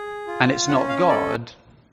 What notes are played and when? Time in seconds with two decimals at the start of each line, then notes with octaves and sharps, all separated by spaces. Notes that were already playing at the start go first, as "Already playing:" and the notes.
Already playing: G#4
0.27 F4
0.68 C#4 F#5
0.88 F5
1.09 A4 D5